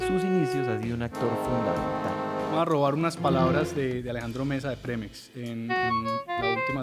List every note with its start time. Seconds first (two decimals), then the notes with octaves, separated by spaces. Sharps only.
0.01 F#4
1.12 G#2 D#3 A3 C4
3.11 F2 E3 F4
5.69 F#4
5.89 C#6
6.04 C#5
6.28 F4
6.42 G4
6.56 C5